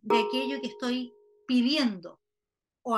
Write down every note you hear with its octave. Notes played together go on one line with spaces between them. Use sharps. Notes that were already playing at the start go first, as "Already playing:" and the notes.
F#4 G#4 A#4 A#5